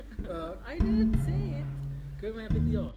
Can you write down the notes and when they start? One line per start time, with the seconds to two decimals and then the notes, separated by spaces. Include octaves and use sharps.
0.19 D4
0.80 A3
1.13 C#3
2.50 D#2